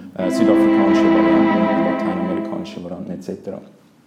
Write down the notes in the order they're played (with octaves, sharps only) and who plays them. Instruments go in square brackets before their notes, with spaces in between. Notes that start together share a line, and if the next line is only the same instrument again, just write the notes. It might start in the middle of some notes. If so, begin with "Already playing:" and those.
[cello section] G#3 C4 E4